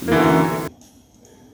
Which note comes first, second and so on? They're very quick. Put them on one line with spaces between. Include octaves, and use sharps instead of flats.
A#3 E3 D3 F#2